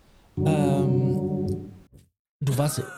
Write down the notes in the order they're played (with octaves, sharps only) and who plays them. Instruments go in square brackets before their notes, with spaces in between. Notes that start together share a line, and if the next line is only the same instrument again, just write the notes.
[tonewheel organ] G2 D3 F#3